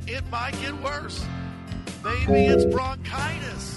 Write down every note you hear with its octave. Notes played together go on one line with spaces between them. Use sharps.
D2 G2 D6 D#6
F#3 G3 C4 G#4 C#5 F5
F4 G4 G#4 B4 E5